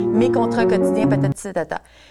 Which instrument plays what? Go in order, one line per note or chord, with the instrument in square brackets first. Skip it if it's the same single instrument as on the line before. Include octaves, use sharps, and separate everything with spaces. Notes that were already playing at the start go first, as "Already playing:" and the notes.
Already playing: [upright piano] A#2 G3
A#2
A#3
F#3
C#4
C#3